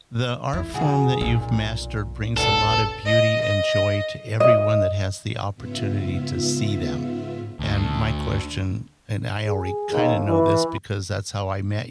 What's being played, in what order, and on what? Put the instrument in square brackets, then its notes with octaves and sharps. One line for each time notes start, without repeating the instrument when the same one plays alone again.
[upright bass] F2 [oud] E4
[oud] C#3 F#4 G#4
[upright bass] B1 F2 [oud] A#2
[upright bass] G1 C#2 [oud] F#2 B2 D4 [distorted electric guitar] A4
[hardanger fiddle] D#5
D#5
[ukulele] D#5
[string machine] G#2 C#3 B3 F4 E5
[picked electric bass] D2
[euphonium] G#4
D#2
E3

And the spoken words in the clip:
The art form that you've mastered brings a lot of beauty and joy to everyone that has the opportunity to see them. And my question, and I already kind of know this because that's how I met